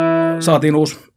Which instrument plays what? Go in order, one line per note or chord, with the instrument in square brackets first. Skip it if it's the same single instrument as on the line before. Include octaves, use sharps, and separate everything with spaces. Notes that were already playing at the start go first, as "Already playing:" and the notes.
Already playing: [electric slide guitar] E3 [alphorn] E4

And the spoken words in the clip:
saatiin uusi